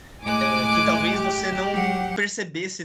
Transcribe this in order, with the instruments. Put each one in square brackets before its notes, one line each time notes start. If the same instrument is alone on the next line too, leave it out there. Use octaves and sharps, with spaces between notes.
[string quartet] A2 G#3 F#6 [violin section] G#5 D6
[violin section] G4
[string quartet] F#3 F#5